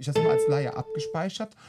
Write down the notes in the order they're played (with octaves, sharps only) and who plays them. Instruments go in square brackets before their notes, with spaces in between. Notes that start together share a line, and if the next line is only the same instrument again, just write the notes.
[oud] A4